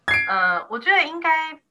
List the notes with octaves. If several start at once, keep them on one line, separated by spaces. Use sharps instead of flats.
G#6 C7 D7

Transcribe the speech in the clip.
呃，我觉得应该。